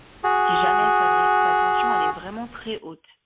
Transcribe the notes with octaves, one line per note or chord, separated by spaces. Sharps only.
F#4 G#4